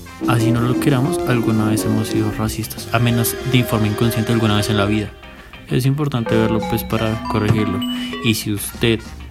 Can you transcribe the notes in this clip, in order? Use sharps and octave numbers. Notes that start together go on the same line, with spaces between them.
C2
E2
G#1
F#1
A#1
F3
D#1
C2
F#1
F#2
F#2
A1
F4 G4 D#5 G6 G#6
F#3
G#5
E5
B3
B5
B3
F#7
G#4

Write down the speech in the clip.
así no lo queramos, alguna vez hemos sido racistas, a menos de forma inconsciente alguna vez en la vida. Es importante verlo pues para corregirlo. Y si usted,